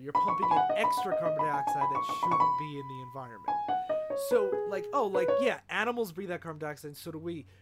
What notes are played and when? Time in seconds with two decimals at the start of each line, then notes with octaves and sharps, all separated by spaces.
0.15 B5
0.28 C#6
0.42 B5
0.51 G#5
0.56 F#5
0.69 D#5
0.84 B5
0.97 F#5
1.11 D#5
1.25 D#5
1.39 B5
1.53 G#5
1.67 G#5
1.81 B5
1.95 C#6
2.09 C#6
2.23 B5
2.31 C#6
2.40 B5
3.48 G#5
3.68 F#5
3.89 D#5
4.10 C#5
4.31 B4
4.52 G#4
5.15 B4
5.28 C#5